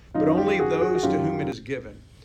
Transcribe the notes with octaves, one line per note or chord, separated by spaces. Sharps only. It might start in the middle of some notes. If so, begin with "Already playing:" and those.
F#2 D#3 F#3 D#4 F4
F4 G4
F#4 G#4
F#4 G#4
F#4
F#2 D#3 F#3 F4 G4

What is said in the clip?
but only those to whom it is given.